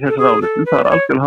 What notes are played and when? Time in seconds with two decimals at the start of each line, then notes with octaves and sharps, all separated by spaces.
0.08 A4
0.18 G#4
0.42 A4
0.66 B4
0.84 D5
0.90 C#5